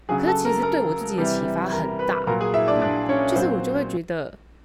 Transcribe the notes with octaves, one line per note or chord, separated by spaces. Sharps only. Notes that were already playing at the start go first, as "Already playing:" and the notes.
C#3 F#3 G#4 G#5
A4 A5
A#4 A#5
A#4 A#5
C3 E3 G3
A#4 A#5
B4 B5
A#2 F#3 A#4 A#5
G#4 G#5
E4 E5
D4 D5
D4 D5
C#4 C#5
A#2 F#3 C4 C5